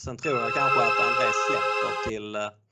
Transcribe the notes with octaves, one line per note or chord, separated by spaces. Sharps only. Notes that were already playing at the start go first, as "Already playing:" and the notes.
G#4 C5 D#6 E6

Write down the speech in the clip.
Sen tror jag kanske att André släpper till eh,